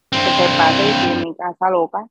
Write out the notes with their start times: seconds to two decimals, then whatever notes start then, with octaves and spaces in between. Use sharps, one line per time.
0.13 G2 C4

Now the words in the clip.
¿Qué te pasa? y estoy en mi casa loca.